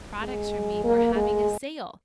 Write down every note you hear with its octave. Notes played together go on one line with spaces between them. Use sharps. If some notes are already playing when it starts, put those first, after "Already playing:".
G#3
A#3
G#3